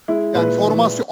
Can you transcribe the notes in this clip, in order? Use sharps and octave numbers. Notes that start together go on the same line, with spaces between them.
G#3 E4
A#2 B4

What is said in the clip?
Yani formasyon Hı.